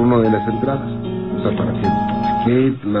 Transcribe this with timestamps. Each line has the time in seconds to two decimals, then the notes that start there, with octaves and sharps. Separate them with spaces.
0.25 G#2 G#5
0.51 A#1
0.78 A#1
1.05 F#3
1.31 G#2
1.57 A#1
1.83 G#2 G#5
2.10 A#1
2.23 G#5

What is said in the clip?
1 de las entradas. O sea, para que la,